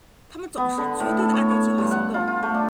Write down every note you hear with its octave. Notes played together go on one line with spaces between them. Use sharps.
B3
D3
A2
A4
C#5
C#5
G2
F#5
F4
F4
A3
D4